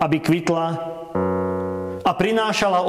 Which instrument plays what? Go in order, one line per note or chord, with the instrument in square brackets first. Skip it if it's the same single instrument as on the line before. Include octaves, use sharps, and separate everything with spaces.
[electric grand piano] F#2 [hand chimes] B4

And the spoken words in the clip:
aby kvitla a prinášala